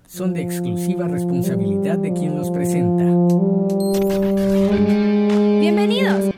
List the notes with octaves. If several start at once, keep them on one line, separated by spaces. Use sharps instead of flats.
F3
G3
F3
G3
G#3
G3